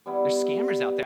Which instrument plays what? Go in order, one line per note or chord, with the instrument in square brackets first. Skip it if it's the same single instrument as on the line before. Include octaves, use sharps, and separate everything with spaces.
[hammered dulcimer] G3 B3 E4